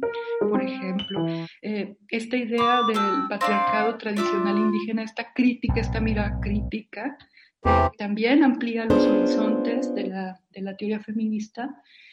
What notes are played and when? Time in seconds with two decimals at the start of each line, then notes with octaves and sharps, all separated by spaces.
0.03 A#4
0.41 G#3
0.54 C4
0.99 F#7
1.16 E3
2.58 B5 D6
2.94 F#4 G5 A5 E6
3.41 C4 D4 D5 F5
4.17 D4 F4 E5 D6
5.68 B1 A2
7.65 E2 C3 E3 G4
8.90 B3 C#4 D4 F4 G#4 C5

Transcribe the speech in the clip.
Por ejemplo, eh, esta idea del patriarcado tradicional indígena, esta crítica, esta mirada crítica, eh, también amplía los horizontes de la, de la teoría feminista